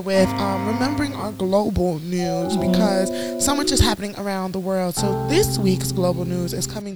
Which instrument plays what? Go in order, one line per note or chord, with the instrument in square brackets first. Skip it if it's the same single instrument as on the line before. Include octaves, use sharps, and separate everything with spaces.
[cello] G#2 C3 [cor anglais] A#3
[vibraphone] C#5 F#5
E4 F#4 G5 G#5
B3 F4 C5 C#5 E5
D#4 F#4
[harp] C2 G#3 A3 A4 G5 F6